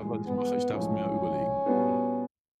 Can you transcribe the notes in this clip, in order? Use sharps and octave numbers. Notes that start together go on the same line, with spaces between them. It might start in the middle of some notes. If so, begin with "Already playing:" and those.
Already playing: G2 E3 G#3
B3
B1 A2 F3 G#3 C#4
A#2 G3 B3 D4 F#4